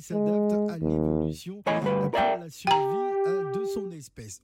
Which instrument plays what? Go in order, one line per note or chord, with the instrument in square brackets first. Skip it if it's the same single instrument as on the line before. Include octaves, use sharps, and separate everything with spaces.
[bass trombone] G#3
D#2
[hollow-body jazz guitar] E2 A2 C#5 D#5 G#5 B5
D2 G2 B4
A#4 D5 E5 G5
[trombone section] G4 [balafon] G5 A#5